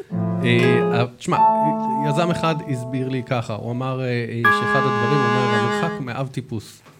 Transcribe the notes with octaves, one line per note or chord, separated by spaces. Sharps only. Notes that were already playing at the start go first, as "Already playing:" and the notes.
A2 F3
G#3 G#4
A3 A5
G#3 D6 G#6